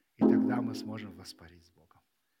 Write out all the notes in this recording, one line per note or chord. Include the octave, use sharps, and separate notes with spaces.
A3 C4 D#4 F4 G4 G#4